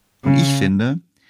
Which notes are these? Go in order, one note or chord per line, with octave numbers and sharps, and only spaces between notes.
C#3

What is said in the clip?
Und ich finde,